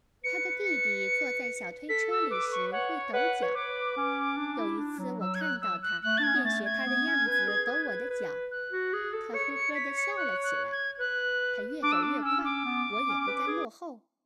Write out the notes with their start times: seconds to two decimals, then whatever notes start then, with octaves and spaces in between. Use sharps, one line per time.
0.24 B4 C#7
0.65 C#7
1.89 A4 B6
2.11 E6
2.31 B4 D6
2.52 C#6
2.72 C#5 F#5
3.13 B4 F#5
3.42 C#5
3.55 B4 D6
3.97 C#4
4.37 D4
4.58 E4
4.78 D4
4.99 F#3
5.20 F#3 E6
5.35 G#6
5.41 F#6
5.62 E6
5.83 F#6
6.03 A3 F#6
6.18 D4 A6
6.23 C#4 G#6
6.36 B3
6.44 A3 A6
6.65 G#6
6.86 B3
7.07 C#4
7.27 B4
7.48 G#4
7.68 B4
8.10 B4
8.51 F#6
8.71 F#4
8.93 G#4
9.13 A4
9.34 C#5 C#7
9.55 C#7
9.75 B6
9.96 C#7
10.17 F#6
10.44 F#6
10.72 G#6
10.99 B4 F#6
11.83 D4 D6
11.92 E6
12.03 D6
12.23 C#4 E6
12.45 D6
12.65 B3
13.07 C#4
13.27 B4
13.47 G#4